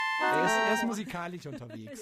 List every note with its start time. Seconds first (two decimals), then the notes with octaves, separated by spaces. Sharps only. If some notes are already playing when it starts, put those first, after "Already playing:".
Already playing: A5 C6
0.20 D#4 F#4
0.46 A3 G5 A#5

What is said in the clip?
er, er, ist, er ist musikalisch unterwegs.